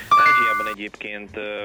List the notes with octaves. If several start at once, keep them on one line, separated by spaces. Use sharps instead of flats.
D6
F#6
C7